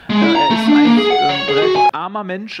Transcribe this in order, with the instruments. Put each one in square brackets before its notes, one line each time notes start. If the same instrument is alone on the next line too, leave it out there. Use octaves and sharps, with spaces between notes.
[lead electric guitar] G#3
E4
A#5
A3
D4
A#3
G#4
F#5
C#5
G#4
F#4
G#5